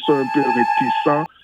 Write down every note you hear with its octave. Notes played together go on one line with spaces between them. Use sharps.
G#5 A5